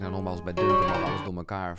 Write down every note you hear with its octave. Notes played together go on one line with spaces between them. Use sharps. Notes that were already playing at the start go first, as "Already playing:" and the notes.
Already playing: G#3
F#3
G3
F#3
D#3
E3
D3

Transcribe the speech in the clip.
nou nogmaals, bij dumpen mag alles door elkaar...